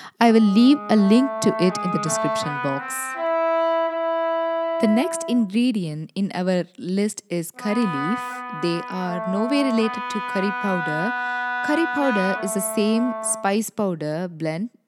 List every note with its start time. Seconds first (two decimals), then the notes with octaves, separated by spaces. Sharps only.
0.21 G#3
0.95 A3
1.68 G#3
2.05 A3
2.42 B3
2.78 C4
3.16 E4
3.89 E4
7.57 B3
8.30 B3
9.05 A3
9.78 B3
11.99 B3
12.36 A3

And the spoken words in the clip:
I will leave a link to it in the description box. The next ingredient in our list is curry leaf. They are nowhere related to curry powder. Curry powder is the same spice powder blend